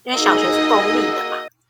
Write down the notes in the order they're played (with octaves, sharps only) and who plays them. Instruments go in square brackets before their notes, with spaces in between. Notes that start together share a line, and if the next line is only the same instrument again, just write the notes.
[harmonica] A#3 F#4 E6 [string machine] D#4 G#4 [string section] D#5